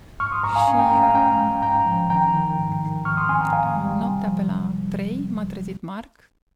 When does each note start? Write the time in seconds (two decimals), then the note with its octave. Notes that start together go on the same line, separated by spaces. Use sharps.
0.20 G#2 C#6 F6
0.32 C6 D#6
0.43 G#2 A#5 C#6
0.55 F5 G#5
0.67 C#4 F5 G#5
0.79 G5 A#5
0.91 C#4 G5 A#5
1.03 F5 G#5
1.15 C#4 G5 A#5
1.38 G#3
1.62 G#2 G5 A#5
1.86 F3
2.10 D#3 G5 A#5
2.34 D#3
2.58 G#2
2.82 D#3
3.05 G#2 C#6 F6
3.17 C6 D#6
3.29 C4 G#5 C6
3.41 G5 A#5
3.52 G#2 F5 G#5
3.76 G3
4.00 C3
4.24 F3
4.48 C3